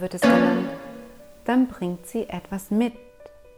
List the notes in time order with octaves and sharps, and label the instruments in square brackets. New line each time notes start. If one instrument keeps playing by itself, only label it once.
[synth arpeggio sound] E3 A#3 C#4 B4 C#5 D5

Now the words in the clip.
wird es genannt, dann bringt sie etwas mit.